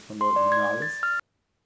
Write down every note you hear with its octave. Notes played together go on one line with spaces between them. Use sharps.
C6
D5
G#6
A6
F6